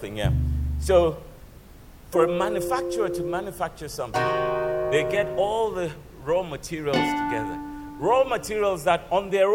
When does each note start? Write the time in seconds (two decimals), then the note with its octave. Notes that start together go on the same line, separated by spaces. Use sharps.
0.24 D2 B2 D3
2.13 F4 C5
4.14 C3 D#3 D#4 F#4
6.93 D4 F#5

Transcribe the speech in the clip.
thing? Yeah. So, for a manufacturer to manufacture something, they get all the raw materials together. Raw materials that on their